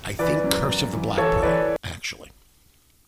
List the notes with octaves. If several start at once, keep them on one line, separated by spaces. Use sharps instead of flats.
E3 B4 D5
F#2
F#2
E3
E3 A4 C#5
E3 B4 D5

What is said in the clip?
I think Curse of the Black Pearl, actually.